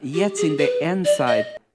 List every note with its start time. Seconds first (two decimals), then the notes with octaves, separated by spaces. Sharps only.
0.14 G4
0.37 G#4
0.59 B4
1.05 D5
1.27 D#5